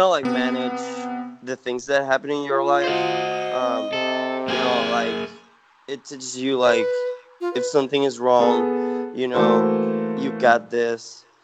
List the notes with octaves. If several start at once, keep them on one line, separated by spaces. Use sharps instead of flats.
C3 B3
F4
F#4 C5 D#5
C4
C3 A4
A#3 G#4 G#5
B4
F4
B4
B3 G#4 A4 A5
E3 A3 A#3 F#4 A4 C5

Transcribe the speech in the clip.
of like manage the things that happen in your life. Um, you know, like it teaches you like if something is wrong, you know, you got this.